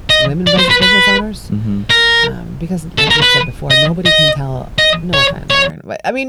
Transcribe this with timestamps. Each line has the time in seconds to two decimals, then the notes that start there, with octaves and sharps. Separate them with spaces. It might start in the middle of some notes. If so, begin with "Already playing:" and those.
0.10 D#5
0.47 D5
0.59 C5
0.70 B4
0.82 B4
1.90 A#4
2.98 A4
3.10 A#4
3.22 B4
3.71 D#5
4.06 D#5
4.78 D#5
5.13 C#5
5.50 C#5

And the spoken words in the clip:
women business owners. Um, because like we've said before, nobody can tell no offense, Aaron, but I mean